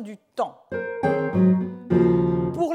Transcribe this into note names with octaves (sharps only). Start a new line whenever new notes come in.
A#4 C5
D#3 C4 G#4 C#5 G5
G#2 F#3
B3
D#2 C#3 F3 F#4